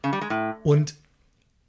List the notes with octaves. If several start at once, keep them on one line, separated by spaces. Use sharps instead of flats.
C#3
G3
G#3
A2